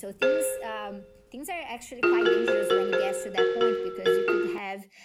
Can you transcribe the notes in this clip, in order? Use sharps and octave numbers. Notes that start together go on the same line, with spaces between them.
G#4 C5
F4 G#4
G#4
F#4 A#4
G#4 C5
F#4 A#4
G#4 C5
F#4 A#4
F#4 A#4
F#4 A#4
F4 G#4